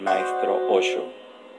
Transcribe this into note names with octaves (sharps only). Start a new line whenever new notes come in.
F#4 C5 D5 D#5 F#5